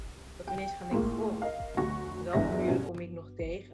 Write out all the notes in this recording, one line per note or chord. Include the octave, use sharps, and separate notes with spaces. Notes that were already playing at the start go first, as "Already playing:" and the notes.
G5
A2 G#3 A#3 F4
A#4 D#5 F5
D2 F#3 F#4 C#6 A#6
G1 E2 G#3 D4 E5 A#6
G2 B2 C#4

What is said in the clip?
dat we ineens gaan denken: Goh, welke muren kom ik nog tegen?